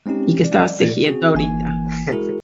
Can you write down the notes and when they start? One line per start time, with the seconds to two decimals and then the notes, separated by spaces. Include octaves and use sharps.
0.06 G#3 C4 C#4 D#4 G4
0.44 D5
1.06 C4 F#4 G#4
1.35 G1 E3 A#3 D#4 G#5
2.12 G#3 E4 F#4 G#4 A#4